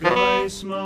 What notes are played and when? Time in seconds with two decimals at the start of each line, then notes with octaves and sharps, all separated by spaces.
0.05 F3
0.10 B2
0.16 B3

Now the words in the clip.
gaisma,